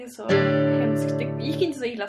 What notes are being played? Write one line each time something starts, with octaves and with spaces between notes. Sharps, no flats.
A2 D3 D4 G4 C#5 D5